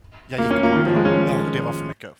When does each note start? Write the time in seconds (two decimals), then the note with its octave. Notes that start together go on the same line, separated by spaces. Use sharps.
0.38 A#3
0.51 C#4
0.63 A#3
0.76 D#3
0.86 F3
0.96 G#3
1.05 C#4